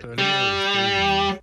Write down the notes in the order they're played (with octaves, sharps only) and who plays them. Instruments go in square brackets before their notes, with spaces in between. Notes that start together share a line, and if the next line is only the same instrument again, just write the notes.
[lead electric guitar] G3